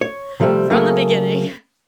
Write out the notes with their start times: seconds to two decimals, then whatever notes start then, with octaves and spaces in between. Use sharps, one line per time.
0.01 C#5
0.40 C3 F3 G3 A3 C4
0.70 C#3 F#3 A3 A#3 G#4